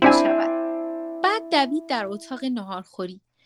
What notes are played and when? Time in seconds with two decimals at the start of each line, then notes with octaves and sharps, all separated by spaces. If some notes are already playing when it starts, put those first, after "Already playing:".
0.02 C4 D4 E4 G#5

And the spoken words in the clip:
بشود. بعد دوید در اتاق نهارخوری